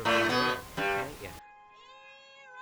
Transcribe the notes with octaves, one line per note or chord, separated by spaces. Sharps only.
A2 A3
B2 B3
G2 G3